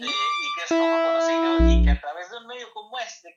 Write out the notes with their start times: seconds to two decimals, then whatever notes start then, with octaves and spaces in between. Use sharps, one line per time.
0.07 D6
0.71 E4
1.59 A#1